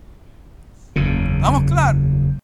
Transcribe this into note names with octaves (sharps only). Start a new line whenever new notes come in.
F#1 E2 C#3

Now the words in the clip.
¿Estamos claros?